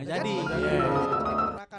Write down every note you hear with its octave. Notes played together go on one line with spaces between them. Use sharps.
C#3 F3
D2 F6
F6
C#3 F3 E6
D#6
D2 E6
D#6
E6